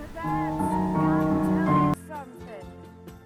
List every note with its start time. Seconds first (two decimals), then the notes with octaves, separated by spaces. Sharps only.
0.23 D#3 G#5
0.47 A5
0.59 F#2 A5
0.71 A#5
0.95 D#3 C#6
1.31 F#2
1.66 D3 C6